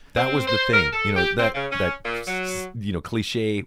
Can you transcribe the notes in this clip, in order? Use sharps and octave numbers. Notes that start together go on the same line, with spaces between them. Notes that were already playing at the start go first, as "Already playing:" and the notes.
C4
C5
A#4
A4
G4
C4
C#3
C#4
A#2
F#3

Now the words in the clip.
That was the thing, you know that that you know cliche.